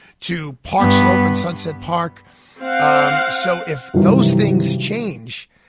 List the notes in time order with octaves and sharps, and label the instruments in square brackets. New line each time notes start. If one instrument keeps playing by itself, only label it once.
[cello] G2 B3
[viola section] C4 F5 F#5
[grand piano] G2 C3 D#3 E3 F#3 G3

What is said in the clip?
to Park Slope and Sunset Park. Um, so if those things change,